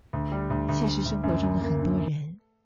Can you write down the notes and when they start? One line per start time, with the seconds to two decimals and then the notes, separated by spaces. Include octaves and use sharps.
0.13 D2
0.32 G3
0.50 D2
0.69 D2
0.88 D2
1.05 D2
1.24 F#2
1.43 F#2
1.61 A#3
1.79 D3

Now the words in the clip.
现实生活中的很多人，